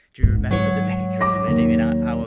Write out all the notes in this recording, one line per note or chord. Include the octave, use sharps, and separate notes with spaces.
G#2
F#3 C#5
D6 A#6
D#2